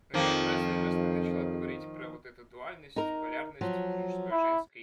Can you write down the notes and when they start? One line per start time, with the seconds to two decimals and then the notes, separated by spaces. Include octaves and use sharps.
0.14 F2 D#3 F3 A#3
2.96 D#4 A#4
3.61 F3 F#3
4.32 E4